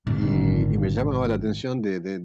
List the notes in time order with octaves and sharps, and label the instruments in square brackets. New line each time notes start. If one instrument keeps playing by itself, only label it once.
[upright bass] G#1 [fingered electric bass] A#2 D3